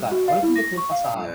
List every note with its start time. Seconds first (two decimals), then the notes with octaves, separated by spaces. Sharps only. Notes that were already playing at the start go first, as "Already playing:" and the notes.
0.11 F#4
0.28 F5
0.43 E4
0.56 A#6
0.78 C#6
0.92 F5